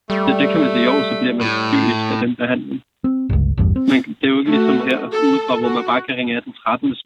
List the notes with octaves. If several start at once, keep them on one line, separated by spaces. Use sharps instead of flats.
G3 A3
A2
C4
G1 C#2
A1 E2 G2
C4
A3 F#4
A4
F#4